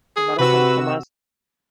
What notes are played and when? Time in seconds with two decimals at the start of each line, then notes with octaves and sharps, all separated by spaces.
0.17 G#4
0.39 C3 F#4 B4 E6